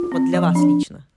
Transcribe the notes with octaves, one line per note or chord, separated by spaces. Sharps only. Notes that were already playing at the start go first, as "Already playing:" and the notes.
Already playing: F4
C4
F3
D4